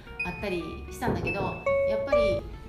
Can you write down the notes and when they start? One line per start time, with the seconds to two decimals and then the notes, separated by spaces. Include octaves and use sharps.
0.19 D#7
1.27 E7
1.66 C#5
2.12 D5